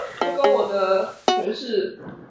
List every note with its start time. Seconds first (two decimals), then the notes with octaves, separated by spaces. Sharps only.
0.21 F3
0.44 G#3
1.28 F#4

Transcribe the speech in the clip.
就跟我的同事